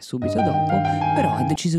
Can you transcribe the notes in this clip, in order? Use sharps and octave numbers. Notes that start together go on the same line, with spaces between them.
G2 D#5
G5
D#3
G5
G2 F5
G5
D#3
G#5
G2 G#5
G#5
D#3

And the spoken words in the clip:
subito dopo, però ha deciso